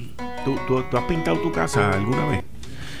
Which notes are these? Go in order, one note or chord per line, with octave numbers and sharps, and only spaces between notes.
B3
D#4
F#3
F#3
B3
E4
G#3
C#4
C#3
F#3
B3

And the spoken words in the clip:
¿Tú, tú, tú has pintado tu casa alguna vez?